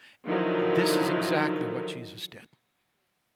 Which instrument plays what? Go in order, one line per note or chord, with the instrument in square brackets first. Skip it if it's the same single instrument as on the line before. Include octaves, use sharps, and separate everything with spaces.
[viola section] D3 D#3 F3 F#3 D#4 E4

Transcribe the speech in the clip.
This is exactly what Jesus did.